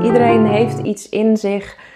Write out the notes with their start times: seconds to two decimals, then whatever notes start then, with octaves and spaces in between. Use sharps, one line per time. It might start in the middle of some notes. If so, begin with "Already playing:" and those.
Already playing: A3 A4
0.10 G4
0.19 A2
0.29 F4
0.48 C#3 F#4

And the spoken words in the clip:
Iedereen heeft iets in zich